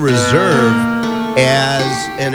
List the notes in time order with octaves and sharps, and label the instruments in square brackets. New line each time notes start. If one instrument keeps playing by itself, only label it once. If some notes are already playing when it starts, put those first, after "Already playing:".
[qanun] B2
A#3
A3
G4